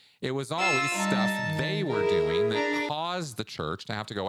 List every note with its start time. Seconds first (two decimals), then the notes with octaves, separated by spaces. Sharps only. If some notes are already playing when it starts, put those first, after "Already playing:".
0.58 F4 E6
0.94 G3 D#4 A5
1.44 D#3
1.88 E4 G#4 A#4
2.54 D4 A#5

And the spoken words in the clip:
It was always stuff they were doing that caused the church to have to go